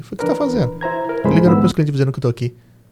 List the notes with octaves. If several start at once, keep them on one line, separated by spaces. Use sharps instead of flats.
E3 D4 A#4 B4
E4 C5 A#5 G#6
A#4
C2 G#2 E3 G#4 C5 B5
G#2 D3 A#3 B3 B5 E6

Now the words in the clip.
Falei, o que você tá fazendo? Tô ligando pros meus clientes dizendo que eu tô aqui.